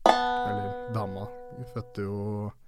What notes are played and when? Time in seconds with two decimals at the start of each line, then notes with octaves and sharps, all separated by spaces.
0.06 B3 A5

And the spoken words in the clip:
Eller dama fødte jo